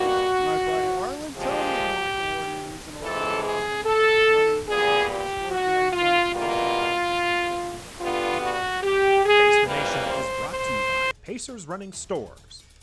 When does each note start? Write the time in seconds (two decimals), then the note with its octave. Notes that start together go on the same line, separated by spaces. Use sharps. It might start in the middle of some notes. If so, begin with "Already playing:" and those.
Already playing: B2 G3 A#3 F#4
1.35 A#2 F3 G#3 G4
3.01 F2 C3 E3 G#3 A4
3.43 G#4
3.85 A4
4.68 A#2 G3 B3 G#4
5.10 G4
5.51 F#4
5.93 F4
6.34 E2 B2 G3 A#3 F4
8.00 G2 D3 G3 B3 F4
8.41 F#4
8.83 G4
9.25 G#4
9.66 F2 C#3 E3 G3 A#3 B4
10.07 C5
10.49 C5